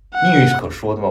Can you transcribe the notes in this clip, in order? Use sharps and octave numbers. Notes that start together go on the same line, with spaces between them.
F#5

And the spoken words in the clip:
命运是可说的嘛？